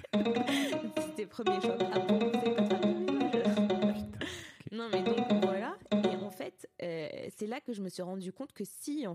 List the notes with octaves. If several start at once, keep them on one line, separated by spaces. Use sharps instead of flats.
G#3
A#3
B3
C#4
D#4
D#4
F#4
A#3
F#3
F#3
G#3
A#3
B3
A#3
G#3
F#3
G#3
C#4
B3
A#3
G#3
G#3
F#3
G#3
F#3
A#3
B3
G#3
F#3
G#3
F#3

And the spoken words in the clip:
C'était le premier choc. Ah bon, vous avez pas de femme de ménage Putain. ok. Non mais donc voilà. Et en fait, euh, c'est là que je me suis rendu compte que si en